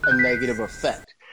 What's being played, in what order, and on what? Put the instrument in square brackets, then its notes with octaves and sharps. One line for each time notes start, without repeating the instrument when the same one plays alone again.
[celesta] F#6
G6
B6
C7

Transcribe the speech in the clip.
a negative effect